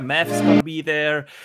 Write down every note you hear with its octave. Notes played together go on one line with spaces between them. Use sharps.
A#2 G#3 D4 F4